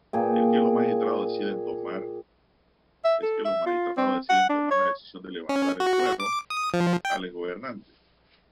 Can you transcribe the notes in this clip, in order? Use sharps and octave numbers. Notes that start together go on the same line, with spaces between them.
A#2 G#4 G5
E5
A4
E5
F4
C4
F#5
D4
C#5
C#4
F#4
D6
D#6
F3
G5